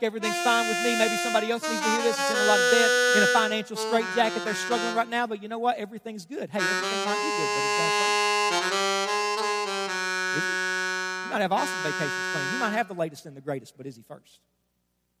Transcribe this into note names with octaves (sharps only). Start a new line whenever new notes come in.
F4
D#4
D4
C#4
C#4
B3
A3
F#3
F3
F#3
F3
F#3
G3
G#3
F3
F#3
G3
G#3
A3
G#3
G3
F#3
F#3